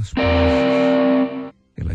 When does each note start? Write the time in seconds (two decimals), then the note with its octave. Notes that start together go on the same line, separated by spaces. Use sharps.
0.17 C4 A#4 D5